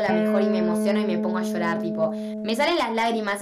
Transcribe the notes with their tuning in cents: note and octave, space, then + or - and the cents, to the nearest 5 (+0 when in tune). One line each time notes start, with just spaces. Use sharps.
A3 -45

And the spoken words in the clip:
la mejor y me emociono y me pongo a llorar, tipo, me salen las lágrimas.